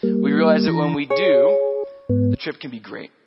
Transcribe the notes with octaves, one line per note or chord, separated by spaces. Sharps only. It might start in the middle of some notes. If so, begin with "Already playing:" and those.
G3 A#3
E3 A#5
G#4 C#5
G#2 B3